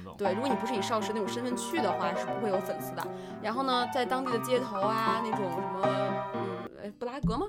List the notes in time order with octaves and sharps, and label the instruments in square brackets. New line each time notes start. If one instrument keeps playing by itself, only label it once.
[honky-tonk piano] A2 G5 A#5
G3 G5 A#5
A2
G3
A#2
G3
A#2 F#5 A5
D#5 G5
G3 D5 F#5
C5 D#5
C3 D5 F#5
F#3 D#5 G5
C3
F#3
A2
F#3
A#5
A2 F#5 A5
F#3
D#6
C3 A#5 D6
G3
D#6
C3 A#5 D6
G3 A5 C6
C3 G5 A#5
G3
C3 D#5 G5
G3
A#2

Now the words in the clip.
对，如果你不是以少时那种身份去的话，是不会有粉丝的。然后呢，在当地的街头啊，那种什么，嗯，呃布拉格吗？